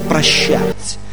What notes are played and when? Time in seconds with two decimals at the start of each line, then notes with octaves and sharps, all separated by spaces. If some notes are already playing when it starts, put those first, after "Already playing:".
Already playing: D3 F#3 A#3 D4 G4 A4
0.12 G#4 A#4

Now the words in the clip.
прощать,